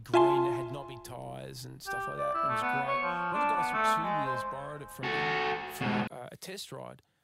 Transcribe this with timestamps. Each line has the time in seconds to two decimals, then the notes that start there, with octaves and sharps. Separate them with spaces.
0.14 F4 E5 G#5 A5 C6
1.87 G4
2.18 D5
2.34 E4
2.49 A3
2.62 B3
2.87 C#5
3.02 F3
3.34 D4
3.57 B3
3.73 A3
4.03 G#3
4.25 C5
5.03 F#4 A4
5.81 G#2 B2